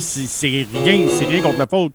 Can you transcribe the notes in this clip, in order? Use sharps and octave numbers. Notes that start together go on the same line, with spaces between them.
A#2 C#3 G3
D#3 E3 F#3 B3
D#3 C4
E3 G#5 A5